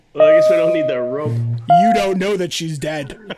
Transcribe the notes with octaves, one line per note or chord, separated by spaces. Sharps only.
D#5
A#2
F5